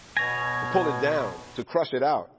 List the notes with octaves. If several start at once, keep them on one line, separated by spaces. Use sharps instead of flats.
B2 C#5 G#5 A#6